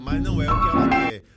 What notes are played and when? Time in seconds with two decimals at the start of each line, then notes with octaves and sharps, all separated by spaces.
0.08 D1 C#4
0.27 A1 F#2
0.48 D#1 A#1 C#6 E6
0.73 C2 F2 A#2 C#4
0.91 G5 C7 E7